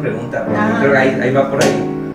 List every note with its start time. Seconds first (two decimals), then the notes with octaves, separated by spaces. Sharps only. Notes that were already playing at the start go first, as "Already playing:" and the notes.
Already playing: D#3 F#3 A#3 D4
0.46 A2 F3 A3 D4
1.58 D#3 G#3 C#4 F#4